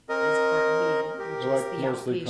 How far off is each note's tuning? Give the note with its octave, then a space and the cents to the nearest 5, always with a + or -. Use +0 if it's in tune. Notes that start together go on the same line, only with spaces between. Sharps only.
C4 +40 A#4 +0 D#5 +0
G4 +0 A#4 +0